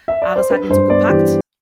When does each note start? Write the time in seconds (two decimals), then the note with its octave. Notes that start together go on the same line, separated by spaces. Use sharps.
0.08 E5
0.22 D5
0.36 C5
0.50 D4 B4
0.69 G2 C5
0.90 B3 D5
1.09 E3 G4